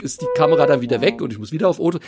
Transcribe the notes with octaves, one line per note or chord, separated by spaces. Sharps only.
B4
A#2